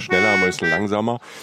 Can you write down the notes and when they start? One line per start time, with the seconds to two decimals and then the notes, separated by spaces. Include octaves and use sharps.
0.10 F#4
0.63 G4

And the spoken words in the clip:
schneller, mal ein bisschen langsamer,